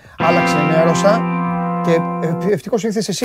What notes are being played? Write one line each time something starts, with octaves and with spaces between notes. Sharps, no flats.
F3 B3 C4 G4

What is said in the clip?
αλλά ξενέρωσα και ευτυχώς ήρθες εσύ.